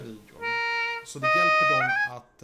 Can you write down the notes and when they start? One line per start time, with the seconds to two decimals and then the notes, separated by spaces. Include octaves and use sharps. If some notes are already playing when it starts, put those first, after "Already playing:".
0.41 A#4
1.24 D#5
1.81 F#5
1.88 G5
1.96 G#5